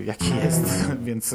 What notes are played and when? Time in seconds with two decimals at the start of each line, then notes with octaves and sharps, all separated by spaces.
0.20 F2
0.31 C3
0.42 E3
0.52 B2
0.63 F#2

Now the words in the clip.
jaki jest, więc,